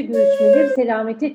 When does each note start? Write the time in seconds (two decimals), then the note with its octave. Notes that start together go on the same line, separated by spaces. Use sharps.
0.13 C#5
0.33 C#5
0.53 C5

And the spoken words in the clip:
görüşmeleri selamete